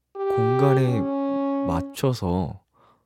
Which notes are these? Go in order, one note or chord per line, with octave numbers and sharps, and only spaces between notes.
G4
C#4